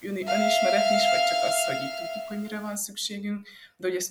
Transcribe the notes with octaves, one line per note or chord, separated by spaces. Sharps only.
E5 F5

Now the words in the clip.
önismeret is, vagy csak az, hogy így tudjuk, hogy mire van szükségünk, de hogy ezt